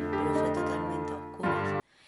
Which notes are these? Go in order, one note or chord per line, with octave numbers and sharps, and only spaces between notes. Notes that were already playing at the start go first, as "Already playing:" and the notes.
Already playing: F2 D3 A3
G4
D#4
F4
G2 D3 G3 F4